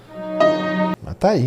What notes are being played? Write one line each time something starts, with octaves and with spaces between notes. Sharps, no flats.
F#3 D#4
D#5